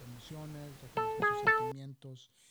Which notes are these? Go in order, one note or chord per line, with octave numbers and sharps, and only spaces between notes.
A4
G#4
A4